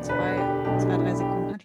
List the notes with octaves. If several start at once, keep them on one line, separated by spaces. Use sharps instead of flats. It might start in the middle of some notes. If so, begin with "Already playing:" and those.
Already playing: E1 D2 D3 B3 D4 D5
B4
G4
B1 B2 A3 D4 G4
E4
G4